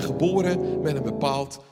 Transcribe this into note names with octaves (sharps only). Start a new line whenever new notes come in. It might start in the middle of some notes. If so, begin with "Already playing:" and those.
Already playing: E2 C#3 G3
F#4
A3